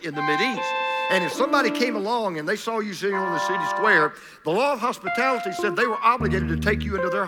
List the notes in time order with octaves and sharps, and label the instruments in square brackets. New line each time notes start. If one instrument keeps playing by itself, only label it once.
[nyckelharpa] G5 C6
C5 A5
D4 E4
[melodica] G3 F4 D5
[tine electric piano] F5
F4
C#6
D#2
C5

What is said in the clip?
in the East, And if somebody came along and they saw you sitting on the city square, the law of hospitality said they were obligated to take you into their